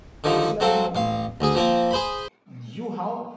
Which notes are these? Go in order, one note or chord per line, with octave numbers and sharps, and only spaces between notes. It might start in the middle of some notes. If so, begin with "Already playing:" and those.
D3 D#3 F3
F#3 C4 A4 F5
A1 F5
D2 G#4
F3 A#3 C4
G#4 C5 B5